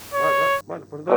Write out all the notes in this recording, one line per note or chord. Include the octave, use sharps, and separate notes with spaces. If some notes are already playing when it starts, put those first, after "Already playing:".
C#5